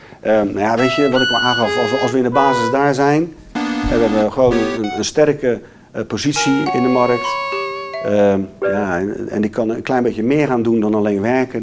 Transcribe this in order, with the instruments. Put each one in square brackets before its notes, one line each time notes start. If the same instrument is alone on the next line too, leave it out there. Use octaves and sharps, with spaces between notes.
[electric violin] E5
F#6
G#4
[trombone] B4
[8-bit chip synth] A#3 B3 D4
B3 G4 C#5
F#5
[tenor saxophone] A#4 [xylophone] G#5 E7 F#7
[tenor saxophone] C#5 [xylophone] F#5
[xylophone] B5 C6
G4
E5
[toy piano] G4 B4 D5